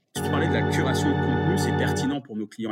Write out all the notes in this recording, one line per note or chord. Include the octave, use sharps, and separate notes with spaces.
F#2 D3 A#3 G#4 F#5 A5